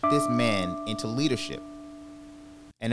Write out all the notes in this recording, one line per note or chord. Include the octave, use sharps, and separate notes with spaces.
D4 E5 D6